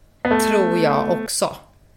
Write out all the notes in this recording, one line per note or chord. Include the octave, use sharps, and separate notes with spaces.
B3
A3